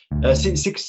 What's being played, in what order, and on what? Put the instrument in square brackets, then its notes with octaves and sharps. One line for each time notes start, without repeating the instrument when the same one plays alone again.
[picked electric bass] D2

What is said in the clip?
Euh, c'est